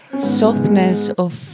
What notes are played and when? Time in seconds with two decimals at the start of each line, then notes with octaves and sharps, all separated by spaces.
0.13 C#4
0.23 G#2 D#3 B3
0.44 G#3
0.64 G#3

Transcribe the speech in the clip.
softness of,